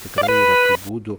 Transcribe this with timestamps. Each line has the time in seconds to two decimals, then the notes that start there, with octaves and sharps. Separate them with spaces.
0.18 D5
0.23 F5
0.28 B4